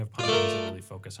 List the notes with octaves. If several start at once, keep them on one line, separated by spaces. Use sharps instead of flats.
A3 F4 A#4 D5